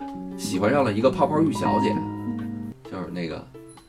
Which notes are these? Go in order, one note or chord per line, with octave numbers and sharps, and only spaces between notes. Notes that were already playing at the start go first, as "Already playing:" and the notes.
Already playing: C#4 G#5
F#3
G#2
G#2
F#3
G#2
B5
G#2 A#5
G#2
A#3